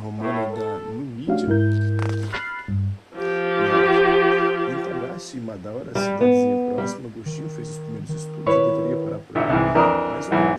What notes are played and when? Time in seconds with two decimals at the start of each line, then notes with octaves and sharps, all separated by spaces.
0.19 A2
0.50 A4
1.27 A3 C#4 D4 F#4 G4 F5
1.47 G#2 E4 A#4 G6
2.33 B5 F6 F#6 A6 C7
2.68 G2
3.17 F3 G4
5.95 G3
6.21 B3
6.78 G3
7.26 D#3
8.09 D#3
8.46 E4 B4 C#5
9.35 G#1 A#2 D3 E5
9.49 C2 G#2 E3
9.75 F2 E3 D4 A#4 D#6
10.31 B1 G#2 E3 F#3